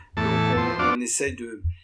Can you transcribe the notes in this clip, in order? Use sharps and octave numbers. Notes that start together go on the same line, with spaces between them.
E2 A2 A5
F2 C5
D4 F4 F#4 D5